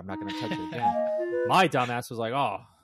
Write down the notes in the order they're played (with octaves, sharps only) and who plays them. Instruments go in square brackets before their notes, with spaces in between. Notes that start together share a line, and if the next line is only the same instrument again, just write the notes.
[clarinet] D#4
[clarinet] A#3 [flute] G#5
[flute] D#5
[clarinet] F4
[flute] B4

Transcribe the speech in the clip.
I'm not going to touch it again. My dumbass was like, oh,